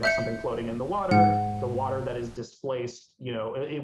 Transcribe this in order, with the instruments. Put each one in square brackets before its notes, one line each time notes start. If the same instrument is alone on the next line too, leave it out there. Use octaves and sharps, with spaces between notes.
[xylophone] E5 G6 C#7
[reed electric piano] G#2 [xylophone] F#5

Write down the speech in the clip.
have something floating in the water, the water that is displaced, you know, it, it